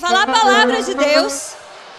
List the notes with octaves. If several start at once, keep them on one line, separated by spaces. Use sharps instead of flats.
A#3
C4
B3
A#3
B3
C4
C#4
C#4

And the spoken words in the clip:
Fala a palavra de Deus